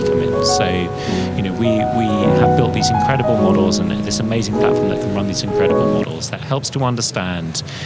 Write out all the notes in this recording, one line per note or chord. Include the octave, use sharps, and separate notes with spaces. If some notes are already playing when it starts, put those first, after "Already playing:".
Already playing: F#2 C#3 B3 B4
B4
C#5
F#5
F#2 F#3 B3
D#5
F#5
F#5
C#5
F#2 D#3 B3 B4
F#5
F#5
G#5
D#5
G#2 F#3 D#4 C#5
B2 B3 D#4 G#4
G#4
B4
B2 G#3 D#4 C#5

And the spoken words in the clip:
come in. So, you know, we we have built these incredible models and this amazing platform that can run these incredible models that helps to understand